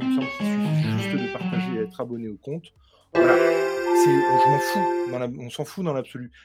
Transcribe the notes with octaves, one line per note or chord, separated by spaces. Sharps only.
C4
C#5
G#3
D#3
A2
G3
G4
F#3
F#3
E3 F4 G4 C5
A5